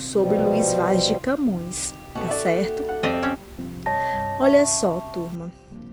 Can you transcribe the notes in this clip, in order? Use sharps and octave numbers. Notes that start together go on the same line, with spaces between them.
B2 F3 G3
B2 A3 F#4
D5 E5
F#5
F2 C4 G4 D5 D#5
C#4 G4
C#5 D#5 A5 A#6
C#4 E5 A5 C#6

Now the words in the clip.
sobre Luiz Vaz de Camões, tá certo? Olha só, turma.